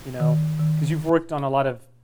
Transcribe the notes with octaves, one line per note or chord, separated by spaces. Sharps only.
D#3
D#3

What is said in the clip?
You know, because you've worked on a lot of